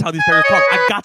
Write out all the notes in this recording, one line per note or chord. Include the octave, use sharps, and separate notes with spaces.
G#5
D#5
C#5
C#5
B4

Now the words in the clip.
how these characters talk. I got